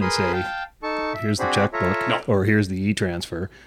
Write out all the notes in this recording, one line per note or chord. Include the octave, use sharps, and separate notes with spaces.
G#4 A#4 B4 B5 C6 D#6
F5 G5 A5
D#4 A4 A5 C#6
E5
C4 D4 F#4 G#4 C5 B5
F4 A4 C#5 E5 A#5